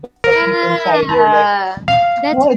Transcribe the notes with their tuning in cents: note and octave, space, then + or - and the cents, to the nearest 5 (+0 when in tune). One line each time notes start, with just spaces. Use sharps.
A#4 +0
A#5 +40
F5 -5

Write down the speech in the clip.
but deep inside, you're like, that's "Oh,